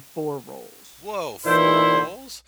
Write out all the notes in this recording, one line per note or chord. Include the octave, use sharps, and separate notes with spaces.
A#2 E3 D#4 E4 C5